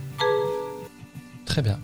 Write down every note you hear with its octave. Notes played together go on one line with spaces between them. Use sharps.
G#4 B4 A5 A#5 D6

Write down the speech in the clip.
Très bien.